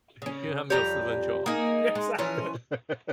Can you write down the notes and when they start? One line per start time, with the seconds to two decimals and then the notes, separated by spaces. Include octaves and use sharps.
0.22 C#3 C#4
0.70 F2 G3 G4 C#5 A#5
1.46 A#3 D#4 G#4
1.95 G#3
2.19 E3 F3 C#4 A#4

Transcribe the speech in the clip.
因为他没有四分球啊，Exactly，